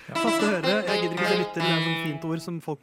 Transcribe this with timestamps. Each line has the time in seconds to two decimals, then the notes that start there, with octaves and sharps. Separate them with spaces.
0.15 E4
0.27 E4
0.39 D4
0.63 C4
0.87 G#3
1.17 F3
1.24 G#3
1.60 E3